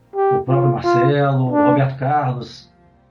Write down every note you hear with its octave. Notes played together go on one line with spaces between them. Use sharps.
G4
F4
F4
D4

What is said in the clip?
o próprio Marcelo, o Roberto Carlos.